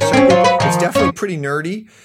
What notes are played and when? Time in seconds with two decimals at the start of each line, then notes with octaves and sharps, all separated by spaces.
0.01 D#3 C#4
0.13 C4 C#4
0.30 F#3 F4
0.44 F#3 B4
0.60 D#3 F3
0.95 F2 C#4